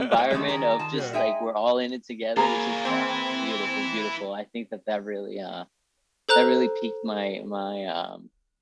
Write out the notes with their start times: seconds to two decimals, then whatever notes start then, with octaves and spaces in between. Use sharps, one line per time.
0.17 A2
0.32 D3 D#3 G#3 A3 G4 A4
0.48 D#3 F#3 G3 G#4 A#4
0.79 D#3 F4 A5
0.98 G3 F#4
1.13 G#3 D#4 E5 G5 G#5
2.37 F#3 A#3 F4 G#4 A#5 B5
2.85 E3 C4 E4
6.29 A4 C5 A#5 F#6